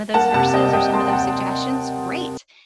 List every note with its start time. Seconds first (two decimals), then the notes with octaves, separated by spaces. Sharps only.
0.14 A#3 F#5 A5
0.34 C3 F#5 A5
0.54 G3 D#5 G5
0.73 C3 D#5 G5
0.93 A#3 A5 C6
1.08 G5
1.13 C3 F#5 A5